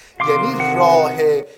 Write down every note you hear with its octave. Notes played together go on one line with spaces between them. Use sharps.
C3 D#3 F#4 F5 C6 D6
F#5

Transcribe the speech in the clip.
یعنی راه